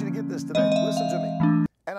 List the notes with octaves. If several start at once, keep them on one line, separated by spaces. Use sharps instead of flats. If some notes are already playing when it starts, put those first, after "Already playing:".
Already playing: D3 F3 A#3 C#4
E3 G#3 C4 D#5
D#5
E5
F5
E3 A3 D4